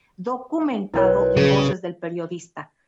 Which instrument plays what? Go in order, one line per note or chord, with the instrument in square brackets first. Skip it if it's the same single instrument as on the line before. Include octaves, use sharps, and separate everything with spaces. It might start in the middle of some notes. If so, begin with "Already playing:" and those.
[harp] B1 F#6 [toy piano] E4 A#4 C#5
[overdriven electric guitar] C#3 [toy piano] G#4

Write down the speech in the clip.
documentado en Voces del Periodista,